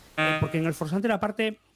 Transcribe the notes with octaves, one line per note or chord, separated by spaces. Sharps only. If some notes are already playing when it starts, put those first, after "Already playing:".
D#3